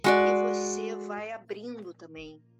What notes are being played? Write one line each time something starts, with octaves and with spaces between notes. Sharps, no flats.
G#3 F#4 D5